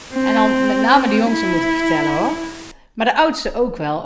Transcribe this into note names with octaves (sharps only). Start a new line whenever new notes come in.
C4
E4